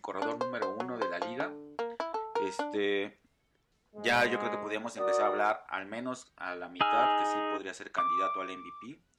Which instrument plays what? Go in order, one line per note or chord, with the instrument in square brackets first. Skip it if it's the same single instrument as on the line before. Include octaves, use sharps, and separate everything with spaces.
[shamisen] D4
C5
C5
F#3
C5
F3
D3
A#3
E4
A4
A#4
D4
[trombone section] G#2 G#3
[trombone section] F#4 A#4 [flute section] D5 D#6
[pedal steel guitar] D#4 G#4 G#5 E6 F6
D6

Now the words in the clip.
corredor número uno de la liga. Este, ya yo creo que podríamos empezar a hablar al menos a la mitad que sí podría ser candidato al MVP.